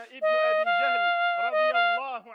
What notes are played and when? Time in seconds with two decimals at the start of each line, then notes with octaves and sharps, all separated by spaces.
0.22 D#5
0.65 F5
1.51 D#5
1.73 F5